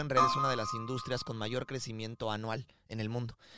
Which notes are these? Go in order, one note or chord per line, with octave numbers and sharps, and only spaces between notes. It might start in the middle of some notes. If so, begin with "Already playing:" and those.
C6 D6 D#6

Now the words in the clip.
en red es una de las industrias con mayor crecimiento anual en el mundo.